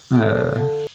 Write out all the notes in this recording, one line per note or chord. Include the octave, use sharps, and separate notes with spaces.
D3 D5
F3
D3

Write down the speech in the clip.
Eh,